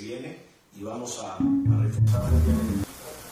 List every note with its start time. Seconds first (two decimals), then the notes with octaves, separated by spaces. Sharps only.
1.40 C#4
1.65 A2
1.98 A2
2.14 D1
2.27 D#2
2.47 A3
2.69 G2